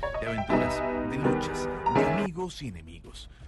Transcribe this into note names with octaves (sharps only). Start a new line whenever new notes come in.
C#5
D#5
E5
G5
B2 G3 B3 D#4 E5 G#5
E2 D#3 G3 B3
A#5
E2 D#3 G#3 C#4 E5 G#5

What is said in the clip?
de aventuras, de luchas, de amigos y enemigos.